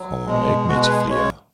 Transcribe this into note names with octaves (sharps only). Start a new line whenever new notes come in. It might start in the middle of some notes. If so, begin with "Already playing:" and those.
Already playing: F#3
B2 G#3
B2 G#3 F#4
B4
G#4
C#3 G#3 C#5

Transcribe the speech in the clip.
kommer jeg ikke med til flere